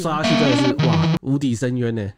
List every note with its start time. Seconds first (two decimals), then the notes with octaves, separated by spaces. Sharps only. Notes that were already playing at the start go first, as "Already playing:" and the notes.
0.24 A#3 E5
0.46 C#4 D4
0.79 D#3 E3